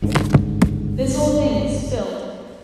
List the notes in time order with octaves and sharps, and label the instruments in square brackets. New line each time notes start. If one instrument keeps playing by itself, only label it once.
[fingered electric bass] G1 C#2 G#2 D3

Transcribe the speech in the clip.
This whole thing is filled